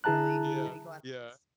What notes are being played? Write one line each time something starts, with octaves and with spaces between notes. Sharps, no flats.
D3 E4 G#4 A5 A#5 F#6